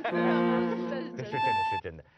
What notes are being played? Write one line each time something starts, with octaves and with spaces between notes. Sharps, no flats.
F3 A#3
A5